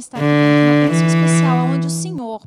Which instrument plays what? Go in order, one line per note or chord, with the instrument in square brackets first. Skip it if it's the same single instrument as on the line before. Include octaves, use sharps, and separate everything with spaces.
[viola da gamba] D3
E3